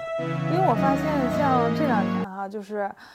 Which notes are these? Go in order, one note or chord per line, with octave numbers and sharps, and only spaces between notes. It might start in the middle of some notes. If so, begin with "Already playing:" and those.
Already playing: E5
C#3 E3 B3
D#2 D#3 F#3 C#4 D#5
E5
G#2 E3 A#3 C#4 D#5
D#5
G#2 F#3 A#3 C#5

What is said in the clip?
因为我发现，像这两年哈，就是